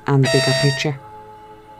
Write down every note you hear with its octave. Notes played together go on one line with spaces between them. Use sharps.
C#2 E5 A#5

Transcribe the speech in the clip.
and the bigger picture.